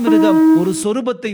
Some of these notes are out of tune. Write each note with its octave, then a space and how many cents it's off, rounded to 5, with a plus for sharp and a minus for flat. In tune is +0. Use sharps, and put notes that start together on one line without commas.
D#4 +35